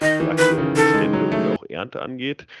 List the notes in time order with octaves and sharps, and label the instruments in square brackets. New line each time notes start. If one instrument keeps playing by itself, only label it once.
[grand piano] D#3 [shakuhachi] D#5
[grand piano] E3
[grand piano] D#3 [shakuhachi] B4
[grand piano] C#3
[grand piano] D#3 [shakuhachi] A4
[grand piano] G#3
F#3
A3